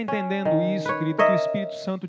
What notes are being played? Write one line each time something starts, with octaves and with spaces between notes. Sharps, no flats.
C#4
D#3
B4 C#5
A#4 C#5 D#5 E5